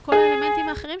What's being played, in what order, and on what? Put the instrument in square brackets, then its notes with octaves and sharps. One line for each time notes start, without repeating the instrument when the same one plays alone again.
[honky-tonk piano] G#4